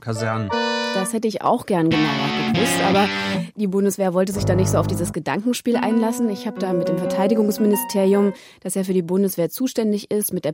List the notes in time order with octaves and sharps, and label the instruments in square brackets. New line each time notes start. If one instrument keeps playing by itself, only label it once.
[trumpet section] A4 [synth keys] D5 E5
[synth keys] A#3 A#4 A#5 [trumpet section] B4 D5
[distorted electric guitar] A3 F#4
F3 C#4
G3 D4
[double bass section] G#1
[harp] B3
B4
F#3
F#3
C4
B3
A#5
C5